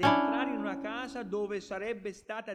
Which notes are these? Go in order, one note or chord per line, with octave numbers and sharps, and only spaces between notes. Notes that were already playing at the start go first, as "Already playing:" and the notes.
C#4 D4 E4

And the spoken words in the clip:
entrare in una casa dove sarebbe stata